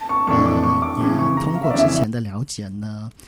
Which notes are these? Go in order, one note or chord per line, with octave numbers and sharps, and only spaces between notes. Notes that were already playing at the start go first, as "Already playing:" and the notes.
Already playing: A5
C#6
F1 F2 E3 A3 D4 C#6
D6
C#6
D6
F2 C#3 E3 C#6
C#6
A#5
F5
E5
D5
F2 C#3 E3 E5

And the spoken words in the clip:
呃，也通过之前的了解呢，